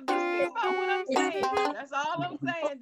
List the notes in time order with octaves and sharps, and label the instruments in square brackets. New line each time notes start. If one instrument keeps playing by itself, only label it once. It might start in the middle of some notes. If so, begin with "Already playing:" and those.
[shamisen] C4 D4 [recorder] F4 F#4
[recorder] F#4
[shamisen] C#4 D#4 [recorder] F#4
[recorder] G4
[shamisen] C4
[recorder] G#4
[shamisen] C4
D4